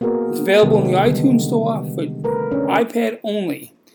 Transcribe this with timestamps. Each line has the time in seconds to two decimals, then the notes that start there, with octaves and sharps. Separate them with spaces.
0.01 A#3 B3 F#4 G#4 A#4
0.63 C3 D#3 G#3 B3 G4 A4
1.04 D3 D#3 G3 B3
2.24 A3 A#4 B4
2.52 C#4 D4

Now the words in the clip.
It's available in the iTunes Store for iPad only.